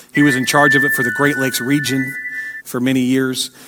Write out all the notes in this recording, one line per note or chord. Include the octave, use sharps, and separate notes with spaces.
B6
A6
F#6
A6
F#6
A6
B6
A6
B6
A6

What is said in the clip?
He was in charge of it for the Great Lakes region for many years.